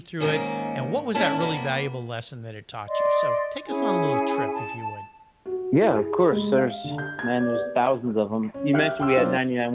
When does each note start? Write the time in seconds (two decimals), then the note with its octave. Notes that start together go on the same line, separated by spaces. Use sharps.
0.20 G#2 D#3 A#3 C#4
1.15 G#2 C#4 E4 A5
1.40 F2 A#3 B3
2.87 D5 D#5 C6
3.67 C#4 E4 G#4 G#5
4.53 A5
5.46 F#4
5.82 E4
5.95 G#4
6.18 B5
6.32 G#3
6.57 F5
6.84 D3
6.98 G6
7.19 G#6
7.40 D5
7.54 B3
8.54 C#4
8.73 G4 E5 G5 F6 F#6
9.00 G5 C6 E6
9.15 F#3 A#3 D4 E4 F4 C5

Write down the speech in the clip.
through it, and what was that really valuable lesson that it taught you. So take us on a little trip, if you would. Yeah, of course. There's man, there's thousands of them. You mentioned we had 99